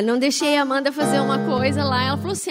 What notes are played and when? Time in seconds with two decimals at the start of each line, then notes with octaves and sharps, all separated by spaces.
0.40 D4
1.00 C#2 D#3 G5
1.56 G2 E3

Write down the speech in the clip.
não deixei a Amanda fazer uma coisa lá. Ela falou assim: